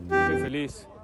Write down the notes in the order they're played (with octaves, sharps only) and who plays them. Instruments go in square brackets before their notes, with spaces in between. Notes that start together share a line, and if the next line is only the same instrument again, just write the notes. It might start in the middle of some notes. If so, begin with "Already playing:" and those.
Already playing: [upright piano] F2
[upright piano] E3 B3 D4 [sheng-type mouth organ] G4